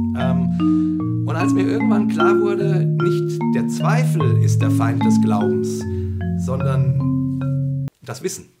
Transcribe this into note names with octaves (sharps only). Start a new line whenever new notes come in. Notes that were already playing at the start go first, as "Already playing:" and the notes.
Already playing: F#2 A#3
F3
D#4
A#2
C#4
A3
F4
D#3
F4
A#3
D#3
A2
C#4
A3
F#4
F#2
F3
C#3
C4
C#3